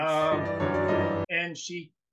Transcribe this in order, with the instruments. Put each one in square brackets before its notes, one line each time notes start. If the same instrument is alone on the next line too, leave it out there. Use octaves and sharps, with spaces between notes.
[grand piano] D5
G2 E3 D#5
D5
F#2 D3 F#3 C#5
D5
G2 E3 D#5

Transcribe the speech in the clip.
Um, and she